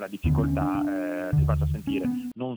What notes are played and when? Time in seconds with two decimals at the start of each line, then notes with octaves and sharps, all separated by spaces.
0.24 D#2 D3 B3
0.38 C4
0.43 C#4
0.61 D4
0.75 D4
1.33 D#2 D3
1.87 C#4
2.05 B3